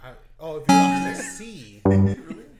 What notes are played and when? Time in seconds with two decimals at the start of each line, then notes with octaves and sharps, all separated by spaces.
0.69 F#3 C#4 G#5
1.85 G2